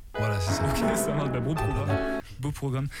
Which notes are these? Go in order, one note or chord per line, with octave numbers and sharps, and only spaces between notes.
G#4 B4 D#5
B1 E2 C#3
D2 C3 G3 A3 B4
G#2 F#3
G4 G5 A5 D#6
A3 C#4 F#4 C#5